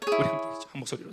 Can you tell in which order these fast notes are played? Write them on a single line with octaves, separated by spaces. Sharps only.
C#5 G#4 E4